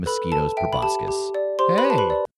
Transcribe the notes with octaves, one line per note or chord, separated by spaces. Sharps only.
A4 B4 B5
A4 A5
E5 G5
B5
G4 A5
G4
D5
G4 C5 C6
B4 B5
G4
A5
B4 B5
D5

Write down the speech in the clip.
mosquito's proboscis. Hey,